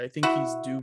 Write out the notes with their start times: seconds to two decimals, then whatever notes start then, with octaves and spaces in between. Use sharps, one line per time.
0.23 E4 F#4